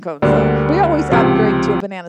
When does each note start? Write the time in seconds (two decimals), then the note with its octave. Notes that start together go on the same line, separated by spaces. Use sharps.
0.22 D2 D3 G3 A#3 D4
1.12 C#2 C3 F3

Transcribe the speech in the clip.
cones, though. We always upgrade to a banana